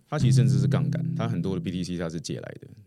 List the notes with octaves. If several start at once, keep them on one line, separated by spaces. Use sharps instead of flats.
C3 E3